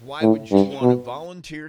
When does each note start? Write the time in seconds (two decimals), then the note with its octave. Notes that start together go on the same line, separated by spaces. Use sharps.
0.22 A2
0.52 G2
0.82 B2